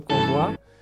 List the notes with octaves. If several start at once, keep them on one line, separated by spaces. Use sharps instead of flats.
G2 E3 A3 C#4 A4